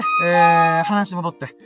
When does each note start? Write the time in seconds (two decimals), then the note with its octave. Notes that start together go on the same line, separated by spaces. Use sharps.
0.02 D#6
0.33 G#5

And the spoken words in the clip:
えー、話戻って、